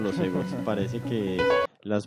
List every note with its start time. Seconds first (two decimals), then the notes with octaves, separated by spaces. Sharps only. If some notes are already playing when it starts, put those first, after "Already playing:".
Already playing: B4
0.12 C#4
0.35 F#3
0.58 C#4
0.82 B2
1.05 C#4
1.27 C#4
1.39 B4
1.50 A4 C#5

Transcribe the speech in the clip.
los egos. Parece que las